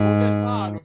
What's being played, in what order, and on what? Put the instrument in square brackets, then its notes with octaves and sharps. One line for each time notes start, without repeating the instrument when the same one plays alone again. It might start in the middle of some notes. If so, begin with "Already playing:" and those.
Already playing: [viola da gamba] G#2